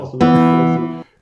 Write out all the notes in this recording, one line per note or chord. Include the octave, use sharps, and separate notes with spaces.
E3 B3